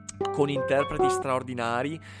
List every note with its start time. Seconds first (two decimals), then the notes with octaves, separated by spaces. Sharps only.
0.21 G4
0.56 C5
0.79 C#6
0.99 F#4